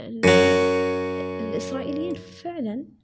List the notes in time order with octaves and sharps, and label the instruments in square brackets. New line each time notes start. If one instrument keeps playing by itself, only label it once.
[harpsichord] F#2 F#3